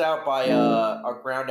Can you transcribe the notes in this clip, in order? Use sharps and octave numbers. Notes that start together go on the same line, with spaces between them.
C#3 E3 A3 C#4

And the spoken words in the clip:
out by uh, a ground